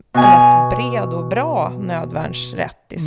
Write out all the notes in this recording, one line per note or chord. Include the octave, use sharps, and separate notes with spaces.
B2 G#5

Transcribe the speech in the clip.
en rätt bred och bra nödvärnsrätt i Mm.